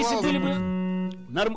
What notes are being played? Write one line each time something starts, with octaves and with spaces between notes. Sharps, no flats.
F#3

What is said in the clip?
если были за бы, Путина. норм-